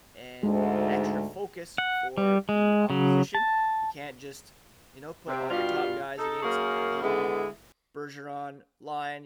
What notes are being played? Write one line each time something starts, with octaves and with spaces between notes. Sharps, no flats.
D2 G#2 G#3
F#5
G3
G#3
C#3 F#3
A5
C3
G2 B2 G3 F4
D#4 A4
F#2 A#3 G#4 A#4 C#5
D3 G#3 B3 E4